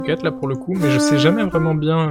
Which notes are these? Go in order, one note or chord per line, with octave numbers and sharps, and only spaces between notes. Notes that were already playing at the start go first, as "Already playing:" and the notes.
Already playing: C4
F4
D4
F4